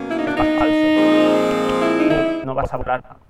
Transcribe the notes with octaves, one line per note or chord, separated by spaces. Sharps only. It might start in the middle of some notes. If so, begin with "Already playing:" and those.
Already playing: B2 F#3 A#3 C#4
E4
D#4
D4
D#4
A#2 F3 G#3 C4
E4
D#4
E4